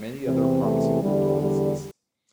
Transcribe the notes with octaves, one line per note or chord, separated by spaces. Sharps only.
E2 C3 E3 C4
A3
E2 D3 G3
G3